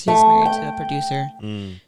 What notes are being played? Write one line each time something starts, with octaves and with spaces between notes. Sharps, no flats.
A3
G5